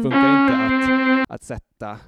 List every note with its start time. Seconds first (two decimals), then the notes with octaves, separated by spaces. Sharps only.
0.11 C#4
0.49 C4